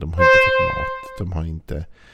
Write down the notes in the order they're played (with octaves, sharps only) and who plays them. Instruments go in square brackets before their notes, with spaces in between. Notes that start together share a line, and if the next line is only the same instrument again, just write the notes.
[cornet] C5